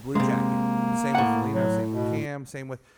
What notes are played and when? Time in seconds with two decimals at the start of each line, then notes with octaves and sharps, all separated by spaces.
0.15 C3 G#3 A#3
1.15 A2 F#5
1.53 F#3
1.92 B2